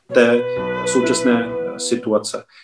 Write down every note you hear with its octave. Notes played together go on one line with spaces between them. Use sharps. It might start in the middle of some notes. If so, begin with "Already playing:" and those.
B2 C#5
B4
B1
E4
B3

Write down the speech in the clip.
té současné situace